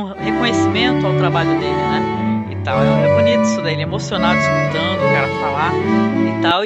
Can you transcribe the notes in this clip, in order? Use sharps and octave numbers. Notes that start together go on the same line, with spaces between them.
D2 D3 G3 E4 G4
G2 E3 G3
D2 D3 F#3 D4 F#4
F#2 D3 F#3
E2 D3 F#3 E4 G4
E2 D3 G3 F#4 A4
A2 F#3
A2 E3 G3
G2 F#3
D2 D3 F#3 A4 C#5
G2 F#3 B4 D5
A2 G3
G2 D3 G3
E2 C#3 F#3
D2 D3 F#3 C#5 E5
E2 D3 G3
G2 E3 G3 B4 D5
F#2 C#3 E3 G3 A4 C#5
F#2 C#3 G3
G2 E3 G3 F#4 A4
A2 G3 E4 G4
A2 F#3 C#4 E4